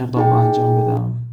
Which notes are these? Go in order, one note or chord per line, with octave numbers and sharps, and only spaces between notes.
D#4 G#4 G5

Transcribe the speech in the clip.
اقدام رو انجام بدم.